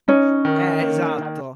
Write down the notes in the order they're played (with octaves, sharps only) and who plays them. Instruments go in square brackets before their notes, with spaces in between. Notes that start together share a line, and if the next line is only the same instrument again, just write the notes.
[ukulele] C#4 [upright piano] D#4
[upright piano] D#3
A#3
D#3